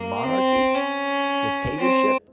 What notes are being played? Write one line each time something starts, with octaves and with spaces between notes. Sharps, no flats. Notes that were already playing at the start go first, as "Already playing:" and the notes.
Already playing: A#3
C4
C#4
C4